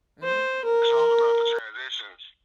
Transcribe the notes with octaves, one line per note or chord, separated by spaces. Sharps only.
C5
A#4